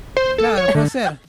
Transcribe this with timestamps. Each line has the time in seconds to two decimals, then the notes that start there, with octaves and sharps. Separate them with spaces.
0.17 C5
0.38 A4
0.58 C#5
0.75 D3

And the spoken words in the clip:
Claro, puede ser.